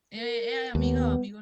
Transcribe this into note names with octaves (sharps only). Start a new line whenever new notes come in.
A#4
D#2 B3